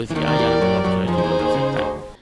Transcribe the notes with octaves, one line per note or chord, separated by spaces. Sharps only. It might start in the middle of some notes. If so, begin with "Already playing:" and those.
E3
D#2 D#3 G4 A#4 D5
D#3
E2 E3
F#2 F#3
F#2 F#3
F2 F3 D#4 G#4 C5
F3
E2 E3
D#2 D#3
C#3
D2 D3